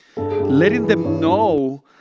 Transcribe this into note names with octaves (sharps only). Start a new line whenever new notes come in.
G2 A4
G#4
G2 G4
G#4
E3
E3
G2 C#5
G2